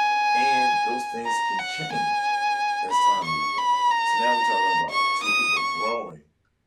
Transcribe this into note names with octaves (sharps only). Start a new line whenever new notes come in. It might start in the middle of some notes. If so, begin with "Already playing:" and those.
Already playing: G#5
A#5
F#5
G#5
B5
C#6
B5
A#5
C#6
D#6
C#6